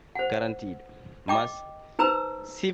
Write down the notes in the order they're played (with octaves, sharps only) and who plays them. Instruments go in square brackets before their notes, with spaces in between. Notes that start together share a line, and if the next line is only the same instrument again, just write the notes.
[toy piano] C5 F#5
D#5 G5 D6
D#4 B4 C5 A#5 E6